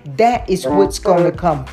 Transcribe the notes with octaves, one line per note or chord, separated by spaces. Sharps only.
C3
D3
G#3
F3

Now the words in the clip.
that is what's going to come